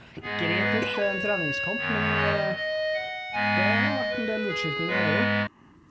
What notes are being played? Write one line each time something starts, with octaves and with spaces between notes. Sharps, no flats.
G#2 G#3 B3 G#4
B4
C#5
F#2 D#3 B3
D#5
D#5
F#5
G#2 G#3 B3 G#5
D#5
B4
G#4
G#2 G#3 B3 B4